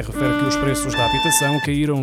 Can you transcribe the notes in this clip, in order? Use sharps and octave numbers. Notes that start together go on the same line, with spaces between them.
D4
A5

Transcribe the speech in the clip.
refere que os preços da habitação caíram